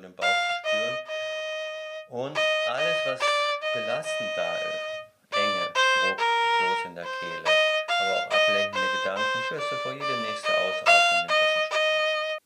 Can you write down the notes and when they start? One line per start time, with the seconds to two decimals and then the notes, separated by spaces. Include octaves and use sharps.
0.22 F5
0.65 D#5
1.07 D#5
2.35 D#5
2.78 D#5
3.20 D5
3.62 D#5
4.05 D#5
5.32 D5
5.75 C5
6.18 A#4
7.03 C5
7.45 D#5
7.88 F5
8.31 D#5
8.73 C5
9.16 C5
9.58 D5
10.01 D5
10.44 D#5
10.86 F5
11.29 D#5
11.71 D#5